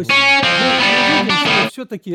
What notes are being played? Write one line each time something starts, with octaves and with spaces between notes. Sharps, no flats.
C#4
F3 C4
G3 B3
D4
A2 D#3